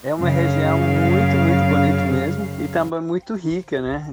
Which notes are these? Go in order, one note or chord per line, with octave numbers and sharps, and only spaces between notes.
F#2 C#3 F5